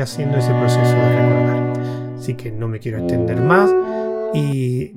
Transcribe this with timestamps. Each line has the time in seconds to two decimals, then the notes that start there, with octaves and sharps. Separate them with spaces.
0.11 B2 D4
2.90 F2
3.33 F#4
3.81 A3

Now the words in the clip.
haciendo ese proceso de recordar. Así que no me quiero extender más y